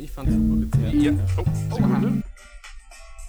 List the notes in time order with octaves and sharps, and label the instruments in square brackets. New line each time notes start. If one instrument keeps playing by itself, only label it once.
[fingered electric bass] A#1 D#3 A3
D2 G#2 C#3
D#1 D4
F#2
G#2 D#3
C#3 G3 A3 C4